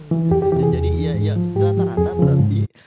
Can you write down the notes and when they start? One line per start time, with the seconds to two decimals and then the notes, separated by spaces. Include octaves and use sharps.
0.11 E3
0.31 F2 G4
0.42 G4
0.52 C3 E3 G4
0.63 G#4
0.73 E2
0.94 E3
1.14 G#2
1.36 F3
1.56 G#2 G4
1.77 F3
1.97 F2 G#4
2.19 C#3 F3
2.40 G#2